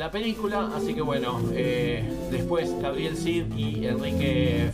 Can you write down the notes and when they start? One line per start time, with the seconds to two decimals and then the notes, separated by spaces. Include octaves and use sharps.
0.21 A3
0.36 A3
0.52 A3
0.67 G4
0.82 A#3
0.98 C3
1.13 A#3
1.28 F3
1.44 G3
1.58 D3
1.74 D3
1.90 E4
2.05 C4
2.20 F3
2.36 C4
2.51 F4
2.66 A4
2.82 G3
2.97 E3
3.12 E3
3.27 A2
3.43 A2
3.58 A3
3.73 A3
3.89 C4
4.03 F2
4.19 D3
4.35 F2
4.49 D4